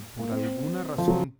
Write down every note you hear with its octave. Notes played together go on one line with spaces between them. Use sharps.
A#3
C4
F3
F#3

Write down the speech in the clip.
por alguna razón